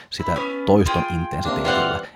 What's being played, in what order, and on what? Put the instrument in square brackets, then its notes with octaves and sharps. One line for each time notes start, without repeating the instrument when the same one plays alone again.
[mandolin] E4
B3 C#4
F4 G#4 G5
[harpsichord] C3 A#3 D4
[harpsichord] E3 G3 C4 [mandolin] F4 F5 F#5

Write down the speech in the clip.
sitä toiston intensiteetillä,